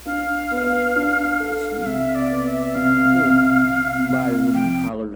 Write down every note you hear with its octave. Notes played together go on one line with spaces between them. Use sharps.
D4 F5
B3
D4
A4
F5
C3 E5
D5
B3
E5
C3 F5
C3
C3
C3
F3 G5